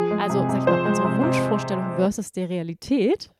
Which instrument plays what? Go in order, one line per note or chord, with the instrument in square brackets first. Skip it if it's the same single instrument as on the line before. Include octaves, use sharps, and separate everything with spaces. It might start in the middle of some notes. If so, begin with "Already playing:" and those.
Already playing: [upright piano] F3 G#4
G#3
C3
C3
F3 C5
G#3
C3
C3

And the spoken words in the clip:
Also, sag ich mal, unsere Wunschvorstellung versus der Realität.